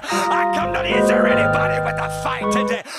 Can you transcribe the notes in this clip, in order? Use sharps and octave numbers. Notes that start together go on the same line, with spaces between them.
G3 F4 F5 A#5 D#6 A#6
G1 C5
G#3 A#3 F#4 B4 C5 D#5
G#1 B4 D#5 G5 F6 A6
G#3 B4 B5 C#6